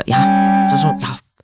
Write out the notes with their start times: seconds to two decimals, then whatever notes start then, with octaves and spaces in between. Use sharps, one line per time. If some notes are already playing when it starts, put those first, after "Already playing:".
0.11 G3 C#4 G5